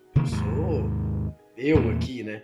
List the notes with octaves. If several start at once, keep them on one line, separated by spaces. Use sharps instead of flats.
C3 D#3 E3 A#3
D#2 G#2 C3
E2 A#2 E3 A3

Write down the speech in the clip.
eu sou eu aqui, né?